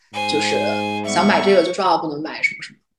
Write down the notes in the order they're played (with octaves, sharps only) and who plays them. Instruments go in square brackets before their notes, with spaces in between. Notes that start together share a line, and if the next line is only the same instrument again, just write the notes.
[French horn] G#2 [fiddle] C5 G#5
[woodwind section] G3 B3 E5 [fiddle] C#6